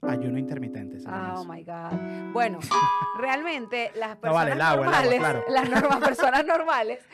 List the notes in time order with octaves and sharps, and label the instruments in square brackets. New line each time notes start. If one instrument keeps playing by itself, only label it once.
[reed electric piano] C4 D4 F4 G#4
[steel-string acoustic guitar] F#3 E4
[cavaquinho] G#4 B5 D6
[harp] A#4 F#5 C6